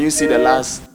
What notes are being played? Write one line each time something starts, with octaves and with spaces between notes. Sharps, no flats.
D#4 A#4 D#5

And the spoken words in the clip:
you see the last